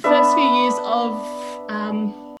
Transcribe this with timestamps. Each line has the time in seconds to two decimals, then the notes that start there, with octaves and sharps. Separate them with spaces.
0.04 B3 D4 D5 E5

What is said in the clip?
first few years of um,